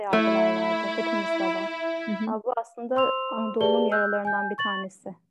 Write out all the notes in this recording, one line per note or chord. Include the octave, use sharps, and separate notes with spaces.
A3 E4
C5 C6 E6 F7
G4 G#4 B4 D5 A5 G7
E6 F#6 G6
G#5 G6
C#6 A6 F#7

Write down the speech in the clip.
yargılar vardı. Hepimizde var. Hı hı. Bu aslında Anadolu'nun yaralarından bir tanesi.